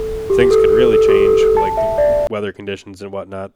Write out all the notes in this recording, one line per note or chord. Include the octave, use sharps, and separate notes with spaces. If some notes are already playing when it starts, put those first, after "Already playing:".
Already playing: A4
G4
G4
A4
A4
A4
G4
A4
A4
A5
E5
D5